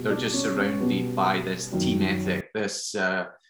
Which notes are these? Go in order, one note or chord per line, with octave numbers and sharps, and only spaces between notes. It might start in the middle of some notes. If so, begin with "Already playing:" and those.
Already playing: B2 G3
D4
C#4
C#4
B2 G3 B3
F#2 D#3 F#3